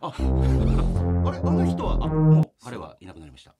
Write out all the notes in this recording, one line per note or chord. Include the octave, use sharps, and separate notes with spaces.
C2
F1
F2
F2
E1
D#3